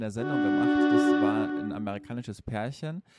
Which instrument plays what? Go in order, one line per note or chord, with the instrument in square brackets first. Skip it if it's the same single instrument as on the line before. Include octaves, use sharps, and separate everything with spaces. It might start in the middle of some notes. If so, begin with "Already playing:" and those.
[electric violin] D4 F#4